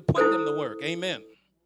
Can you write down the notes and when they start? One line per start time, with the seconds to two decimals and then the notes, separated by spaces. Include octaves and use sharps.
0.16 E4 A4 C5 D#6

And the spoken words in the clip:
put them to work. Amen.